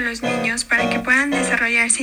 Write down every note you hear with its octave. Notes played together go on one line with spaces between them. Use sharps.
C#3 F3 B3 D#4 G#4
A#2 F#3 A#3 D#4 F#4
D#3 F#3 B3 F4